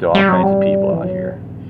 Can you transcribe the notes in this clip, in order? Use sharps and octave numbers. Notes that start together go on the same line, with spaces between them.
G3
F#3
G3
E3
F#3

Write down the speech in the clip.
to all kinds of people out here.